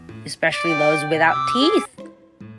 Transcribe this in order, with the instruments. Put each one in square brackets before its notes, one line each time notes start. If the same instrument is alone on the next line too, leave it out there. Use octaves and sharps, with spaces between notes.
[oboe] D5
[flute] G5
[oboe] D6 [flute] E6
[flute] G#4